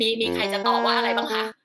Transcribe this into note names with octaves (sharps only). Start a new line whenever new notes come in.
F2
G3
A#3
A3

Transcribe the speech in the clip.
มีมีใครจะตอบว่าอะไรบ้างคะ